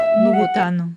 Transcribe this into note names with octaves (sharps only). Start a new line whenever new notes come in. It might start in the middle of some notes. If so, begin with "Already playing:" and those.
Already playing: E5
F#5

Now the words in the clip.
Ну, Левитану.